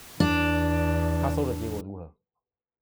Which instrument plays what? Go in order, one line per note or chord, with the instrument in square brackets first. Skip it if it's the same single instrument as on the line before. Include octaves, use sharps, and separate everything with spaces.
[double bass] E2 [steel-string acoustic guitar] D4